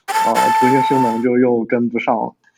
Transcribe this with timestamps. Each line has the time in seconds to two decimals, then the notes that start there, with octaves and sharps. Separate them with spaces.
0.09 G5
0.13 A5
0.35 A5